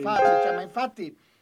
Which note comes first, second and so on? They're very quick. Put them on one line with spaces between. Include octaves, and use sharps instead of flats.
G5 C5 G#4 F5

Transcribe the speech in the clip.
facile, cioè, ma infatti